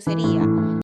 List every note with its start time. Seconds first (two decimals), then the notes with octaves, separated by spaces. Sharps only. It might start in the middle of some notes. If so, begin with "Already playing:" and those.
0.07 E3
0.24 A2
0.41 A2
0.58 A2